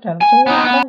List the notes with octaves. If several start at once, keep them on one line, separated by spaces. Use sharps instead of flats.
G#5
B3 D#4
B3